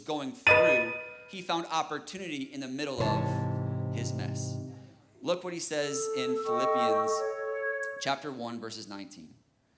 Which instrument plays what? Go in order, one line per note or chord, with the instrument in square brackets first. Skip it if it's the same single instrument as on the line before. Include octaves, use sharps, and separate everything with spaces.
[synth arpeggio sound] B4 D#5 A6 [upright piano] D#7
[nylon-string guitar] G#2 C3 E3 C5 C#5 A5
[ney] A4
[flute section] D#5 G5 C#6
C#5